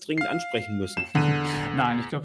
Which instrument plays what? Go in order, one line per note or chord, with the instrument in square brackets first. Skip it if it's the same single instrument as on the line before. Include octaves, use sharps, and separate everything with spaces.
[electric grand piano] F5 C7
[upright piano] E7
[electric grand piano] E2 D#7 [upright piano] D3